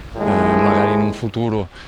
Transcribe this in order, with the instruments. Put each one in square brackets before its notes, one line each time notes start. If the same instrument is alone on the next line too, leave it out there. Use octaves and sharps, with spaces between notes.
[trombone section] D#2 A2 G#3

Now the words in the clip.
eh, magari in un futuro,